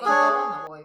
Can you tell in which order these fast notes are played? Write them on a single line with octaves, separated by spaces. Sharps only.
G#4 D4 C#5